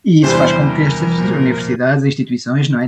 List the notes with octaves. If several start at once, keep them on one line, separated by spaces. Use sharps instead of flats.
E2 C3 E3 G3 D4 C5
A#4
C2 A#2 F3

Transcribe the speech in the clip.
E isso faz com que estas universidades e instituições, não é?